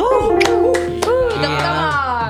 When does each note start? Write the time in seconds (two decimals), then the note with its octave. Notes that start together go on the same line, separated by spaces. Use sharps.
0.11 G#4
0.29 F4
0.36 G4
0.44 F4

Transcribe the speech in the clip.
Huh. Uh, teman.